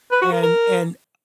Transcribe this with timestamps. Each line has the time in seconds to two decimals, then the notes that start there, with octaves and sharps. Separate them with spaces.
0.12 B4
0.22 F#4
0.32 A#4
0.43 A#4